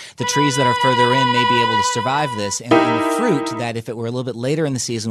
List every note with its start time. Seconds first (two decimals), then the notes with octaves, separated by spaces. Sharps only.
0.21 B4 B5
2.71 D#4 E4 G4 A#4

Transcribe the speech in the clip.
the trees that are further in, may be able to survive this. And, and the fruit that, if it were a little bit later in the season,